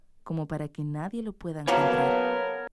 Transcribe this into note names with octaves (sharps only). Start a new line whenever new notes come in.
C#3 F#3 A#3 B3 A#4 C#5 A5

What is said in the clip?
como para que nadie lo pueda encontrar.